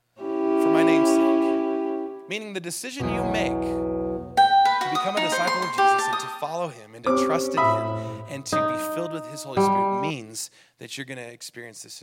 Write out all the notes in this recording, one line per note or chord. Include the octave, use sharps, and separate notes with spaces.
C#4 E4 G4
B1 E2 B2
G5
B4
F#4
D#6
D#4
C5
C6
C6
G4
A5
D#6
C4 C#4 G4 C5 D6
A2 E5 B5 D#6
D#4
G3